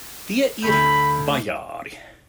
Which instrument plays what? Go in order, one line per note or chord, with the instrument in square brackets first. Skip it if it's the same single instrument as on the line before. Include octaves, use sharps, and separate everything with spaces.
[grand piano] D2 A3 G6 [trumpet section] B5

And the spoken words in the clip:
tie ir bajāri.